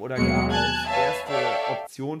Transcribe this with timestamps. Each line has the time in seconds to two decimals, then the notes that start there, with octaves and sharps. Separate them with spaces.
0.16 D#2 B2 F#3 G#3 C#7
0.49 G#5 A5 F#6 G#6
0.89 B4 C#5 E5 F5 G#5 A5
1.29 A4 C#5 D5 E5 F5 G5